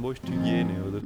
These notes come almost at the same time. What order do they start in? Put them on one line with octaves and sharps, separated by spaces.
C4 F#3 F3 D#3 C#4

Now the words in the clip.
Wo ist die Hygiene, oder?